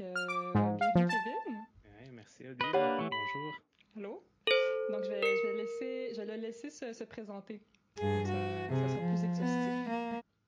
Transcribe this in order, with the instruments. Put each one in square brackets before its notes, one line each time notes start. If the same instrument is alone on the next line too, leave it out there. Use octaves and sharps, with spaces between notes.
[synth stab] F6
D6
G#2
F5
F3
A5
[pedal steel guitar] B4 D#5
[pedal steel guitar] A#3 D4 B4 [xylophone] G4 C#5 F#5
[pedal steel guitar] E3 A3
B5
[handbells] A4 C5
A#4 C#7
[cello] G2 G#4
F#4
C3 G#4
F3
B3
A#3